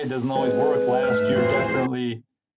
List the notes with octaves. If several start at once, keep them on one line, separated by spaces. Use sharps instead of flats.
G#3 C4 B4
G#2 A3 E5 F6
A1 F2 F#4 G#4 C5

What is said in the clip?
It doesn't always work. Last year definitely